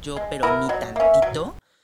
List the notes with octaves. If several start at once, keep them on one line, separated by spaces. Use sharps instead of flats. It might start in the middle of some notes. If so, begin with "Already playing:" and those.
G#3
B3 E4 A#4
F#3 D#5
A#3 C#4 E5
F#3